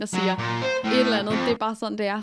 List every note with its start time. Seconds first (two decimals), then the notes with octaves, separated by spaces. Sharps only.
0.13 F#3
0.39 A#2
0.62 C5
0.84 A2
1.30 F2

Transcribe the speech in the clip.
der siger, et eller andet, det er bare sådan, det er.